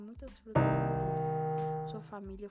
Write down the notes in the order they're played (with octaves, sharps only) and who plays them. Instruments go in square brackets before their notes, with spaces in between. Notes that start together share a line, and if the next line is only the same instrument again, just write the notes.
[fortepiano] C2 D#4 [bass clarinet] D#3